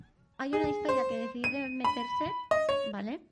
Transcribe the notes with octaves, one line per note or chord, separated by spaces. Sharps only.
G#4
C5
D#7
B5
D#5
C#5